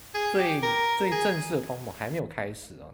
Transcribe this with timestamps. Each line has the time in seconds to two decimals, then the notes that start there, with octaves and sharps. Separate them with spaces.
0.14 G#4
0.39 G4
0.63 A#4
1.12 G#4